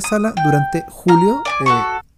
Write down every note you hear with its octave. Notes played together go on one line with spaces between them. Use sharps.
D#6
G5
A#5 F6
D5 G#5 D6
F#4 A4 C#6